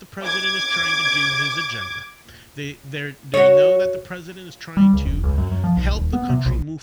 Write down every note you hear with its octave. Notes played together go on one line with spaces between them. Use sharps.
D6 G#6
F#4 C#5
G3
C#2
F1
C#2
F#2
F#2
F3
B1
D#1
B3
C3
A#1